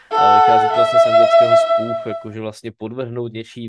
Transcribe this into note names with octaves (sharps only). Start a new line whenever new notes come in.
A4 F#5
E5